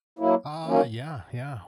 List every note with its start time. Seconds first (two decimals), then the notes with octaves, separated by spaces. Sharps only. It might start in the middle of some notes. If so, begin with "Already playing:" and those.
0.19 F#3 A#3 E4
0.65 D#3 F#3 A#3 C#4